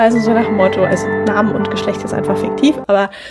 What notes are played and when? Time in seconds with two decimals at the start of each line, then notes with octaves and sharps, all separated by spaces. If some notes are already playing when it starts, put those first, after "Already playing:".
Already playing: A3
0.10 D3
0.15 B6
0.26 G2
0.38 C7
0.44 G2
0.60 A3 B6
0.78 D3 A6
0.94 G2
1.05 A6
1.10 G2
1.27 A3 F#6
1.43 D3
1.60 G2 D6
1.77 G2
1.94 A3
2.10 D3
2.27 G2
2.44 G2
2.61 C4